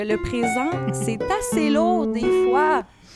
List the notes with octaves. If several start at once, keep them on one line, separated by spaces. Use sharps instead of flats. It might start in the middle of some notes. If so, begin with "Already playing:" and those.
F4
F#5
C3
B4
A3
F#4